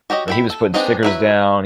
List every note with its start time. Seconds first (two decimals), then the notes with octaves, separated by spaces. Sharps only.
0.10 F#4 G4 C#5 D#5
0.28 E4 G5 B5
0.50 A4
0.74 B3 C4 D4 D#4 G#4
1.03 F#3 E4 B4